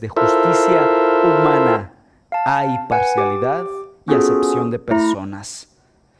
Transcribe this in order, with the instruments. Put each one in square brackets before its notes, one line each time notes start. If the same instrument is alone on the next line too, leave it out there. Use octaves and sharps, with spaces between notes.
[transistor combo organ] E4 F4 A4 A#4 C5 E5
[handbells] F5 A5
B4 F#5 G#5
G4 D6
B3 C#4 F4 F#4 G#4 A4
A3 E4 A#5